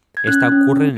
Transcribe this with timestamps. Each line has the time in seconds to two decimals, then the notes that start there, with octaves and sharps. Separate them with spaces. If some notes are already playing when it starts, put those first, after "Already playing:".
0.17 G#6
0.27 C#4 F#6
0.52 C#4